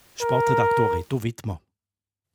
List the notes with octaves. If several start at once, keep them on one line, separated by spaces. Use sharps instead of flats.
A#4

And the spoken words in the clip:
Sportredaktor Reto Wittmer.